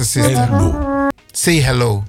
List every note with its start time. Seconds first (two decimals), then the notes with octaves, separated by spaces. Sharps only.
0.15 D4
0.33 B3
0.49 C#4
0.60 E4
0.71 D4
0.82 C#4